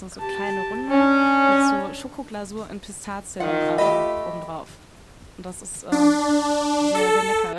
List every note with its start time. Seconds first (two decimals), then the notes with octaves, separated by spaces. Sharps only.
0.20 G4 A5
0.89 C#4 D4
3.40 D#3 F4 F#5
3.78 A3 G4 D#5 B5
5.92 D4
6.95 A4